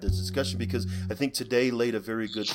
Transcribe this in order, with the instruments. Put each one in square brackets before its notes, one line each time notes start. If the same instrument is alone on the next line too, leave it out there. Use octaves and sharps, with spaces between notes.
[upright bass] F#2